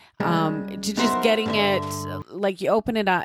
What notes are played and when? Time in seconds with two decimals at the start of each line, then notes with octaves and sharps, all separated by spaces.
0.20 C#2 G3 G#3
0.97 B3 D#4 F#4 A#4 C5 E5
1.46 G2 D3 E5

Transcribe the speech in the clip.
um, to just getting it. Like you open it up.